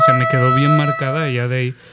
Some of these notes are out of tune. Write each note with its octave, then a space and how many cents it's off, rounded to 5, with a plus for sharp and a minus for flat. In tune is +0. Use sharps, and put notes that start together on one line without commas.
E5 -15